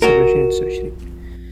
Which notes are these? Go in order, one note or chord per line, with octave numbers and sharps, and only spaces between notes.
F#4 A#4